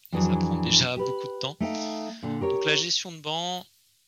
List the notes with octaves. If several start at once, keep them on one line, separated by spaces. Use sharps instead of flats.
F2 E3 F#3 D4 G#4
G4 B4
A3 D#4 F5 G5
A#2 D3 A4
G4 A#4 C#5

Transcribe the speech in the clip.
et ça prend déjà beaucoup de temps. Donc la gestion de banc,